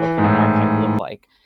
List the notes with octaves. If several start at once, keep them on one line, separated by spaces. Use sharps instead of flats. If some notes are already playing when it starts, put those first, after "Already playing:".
Already playing: E3
G#2
A2